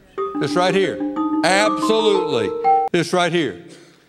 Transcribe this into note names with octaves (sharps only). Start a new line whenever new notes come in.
G4 D#6
D4
D4
G4
C5
D4
D#4 D#6
D#4
C5
D#6
D#4 D6
D#4 C6
A4 A#5
A#4 A5
A#4
A#4
A#4 G5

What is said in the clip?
This right here. Absolutely. This right here.